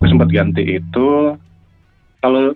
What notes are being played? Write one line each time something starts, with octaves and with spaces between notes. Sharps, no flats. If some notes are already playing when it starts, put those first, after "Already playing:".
F#2 E3 C#4